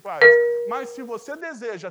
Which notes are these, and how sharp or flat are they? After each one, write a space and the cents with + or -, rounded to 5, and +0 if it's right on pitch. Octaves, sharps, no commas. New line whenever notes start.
A#4 +35